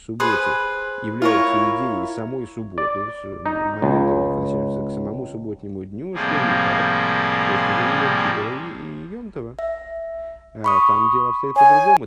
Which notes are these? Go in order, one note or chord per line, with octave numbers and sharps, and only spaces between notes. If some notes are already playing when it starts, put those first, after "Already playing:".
G#4 B4 C5
E4 F4 A#4 C#5
D5
D#4
C#2
A2 C3 F3 G3 A#3 G#4
E5
B5 C#6 D#6
C#5 G#5